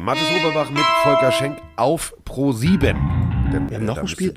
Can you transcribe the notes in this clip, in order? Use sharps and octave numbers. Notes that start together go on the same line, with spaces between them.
D#4
E4 C6 E6
F#2
F1 D#3
C#2
A#1 F2 B2 F3
C2 F#2 A#2
F#1 A2 C#4